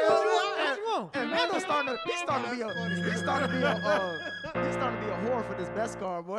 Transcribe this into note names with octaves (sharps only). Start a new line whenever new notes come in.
G4 A4 D#5 G5 C#6
D4
E5
F#4
B4
E5
F4
A#2
G2 F3 G#6
A#1 F3 C5 D#6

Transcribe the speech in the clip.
What you want? What you want? And Mando's starting to he's starting to be a that's he's starting to be a uh, he's starting to be a whore for this Beskar boy.